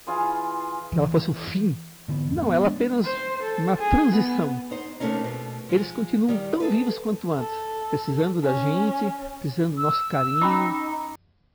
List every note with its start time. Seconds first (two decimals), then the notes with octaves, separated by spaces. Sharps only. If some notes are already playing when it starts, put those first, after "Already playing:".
0.07 E3 F4 G#4 F5
0.92 E3
2.08 G#2 D3 E3 B3
2.29 G#1 F2
2.42 A1 B3
2.66 G#3 D4
3.04 C5
3.43 A4
3.79 G#4
4.12 B3
4.71 D#4 C5
5.00 C3 A3 A#3 C#4 D#4
5.24 B2
5.69 F3 G#3
6.28 D#3 G3
6.60 G#4 A4 B4
7.38 A4
8.43 C#4
9.76 E6
10.42 C#4 D#4 B5 D6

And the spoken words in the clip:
que ela fosse o fim. Não, ela é apenas uma transição eles continuam tão vivos quanto antes, precisando da gente, precisando do nosso carinho,